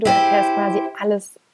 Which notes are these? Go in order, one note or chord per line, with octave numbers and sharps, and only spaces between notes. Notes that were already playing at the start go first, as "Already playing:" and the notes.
E4 G4 C5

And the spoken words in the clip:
du erfährst quasi alles